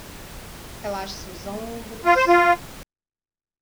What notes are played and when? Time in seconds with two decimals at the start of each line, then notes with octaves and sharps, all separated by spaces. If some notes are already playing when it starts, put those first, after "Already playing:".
2.05 F4
2.17 C5
2.28 F4